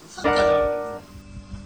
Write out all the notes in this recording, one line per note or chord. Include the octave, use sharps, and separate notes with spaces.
D4 A#4 D5 D#5 F#5